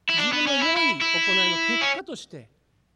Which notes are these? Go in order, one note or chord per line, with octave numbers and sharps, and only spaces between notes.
E4
D4
B3
C#4
E4
E4
E4
C#4